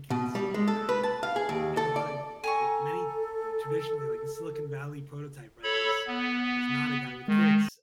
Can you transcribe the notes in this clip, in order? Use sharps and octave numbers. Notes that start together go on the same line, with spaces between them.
B2
G3
G#3
A4
B4
A5
F5
G#4
D#2
A4
D5
A4 G#5 A#5 C#6
A4 C#5 B5
B3
D#3 G#3